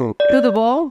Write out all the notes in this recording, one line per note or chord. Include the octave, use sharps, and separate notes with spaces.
D5